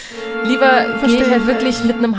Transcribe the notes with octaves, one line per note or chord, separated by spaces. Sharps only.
A3 A#3 C#4 A4 F5